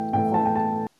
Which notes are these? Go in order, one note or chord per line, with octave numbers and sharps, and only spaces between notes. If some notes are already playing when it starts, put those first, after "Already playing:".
Already playing: A2 E3 A3 G5
A2 E3 A3 G5
A5
G5
A5